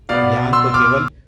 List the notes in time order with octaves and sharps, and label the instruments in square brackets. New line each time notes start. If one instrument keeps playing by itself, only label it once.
[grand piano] B2 B3 D5 F5
C6 E6
D6 F6